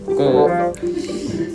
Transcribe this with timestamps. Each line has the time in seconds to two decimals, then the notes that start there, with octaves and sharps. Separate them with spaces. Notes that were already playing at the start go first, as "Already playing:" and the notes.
0.25 G2
0.35 D3
0.45 F3